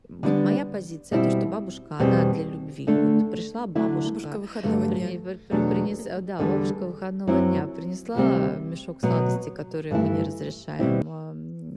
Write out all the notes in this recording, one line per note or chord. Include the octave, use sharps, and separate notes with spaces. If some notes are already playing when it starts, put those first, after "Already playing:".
D3 G3 B3 D4
B2 G3 C4 E4
E2 B2 G3 C4
D3 A3 D4
D3 F#3 A3 E4
G2 D3 F#3 A3
E2 B2 F#3 A3 D4
E2 D3 G3 B3
F#2 F#3 C4 E4
D2 C3 G3 C4
B2 F#3 B3
G2 E3 A3 E4
B2 G3 C4 E4